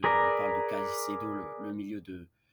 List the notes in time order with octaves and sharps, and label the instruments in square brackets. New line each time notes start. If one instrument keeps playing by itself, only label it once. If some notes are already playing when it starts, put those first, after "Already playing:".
[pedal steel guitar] G#4 A#4 B4 D5 A#5